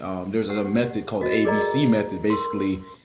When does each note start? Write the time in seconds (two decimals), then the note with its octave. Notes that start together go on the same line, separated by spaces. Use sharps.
0.49 G4 F#5
1.21 F#4 D#5
1.45 G#4 A#4 D5 D#5 A#5
2.30 A#4 C6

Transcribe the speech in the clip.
Um, there's a method called the ABC method. Basically,